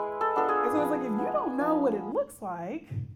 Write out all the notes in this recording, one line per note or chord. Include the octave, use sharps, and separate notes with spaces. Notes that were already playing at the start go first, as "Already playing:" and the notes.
Already playing: G#3 E4 B4
A4
B3 D4 F4 A4
G#4
F3
B3
G#3
F3